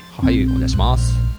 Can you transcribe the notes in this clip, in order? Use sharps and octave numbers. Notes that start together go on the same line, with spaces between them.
A#1 G#2 C4
A#1 G#2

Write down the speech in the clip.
はい、お願いします。